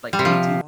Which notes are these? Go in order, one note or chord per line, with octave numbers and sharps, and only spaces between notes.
G3
C3
F3